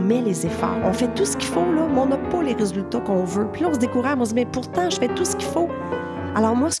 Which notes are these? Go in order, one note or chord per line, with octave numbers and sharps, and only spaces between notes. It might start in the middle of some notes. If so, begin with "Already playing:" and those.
Already playing: C3 A#3
E3
E2 A3
A#3
A3
E2
C#3 A#3
C4
F3 B3
D4
E2 D4
F#4
E2 G#4
G#4
D3 G4
F4
F3 F#4
G4
G2 G#4
G2 B4
C5
C3
D#3
F#3 C#5
G4
F2 G4
G#4
D3 C#5
C5
F3
B4
F#2